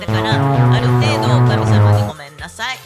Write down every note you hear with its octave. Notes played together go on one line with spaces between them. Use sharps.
A2
C#3
B2
B2
A2
B2
A2
A2
G#2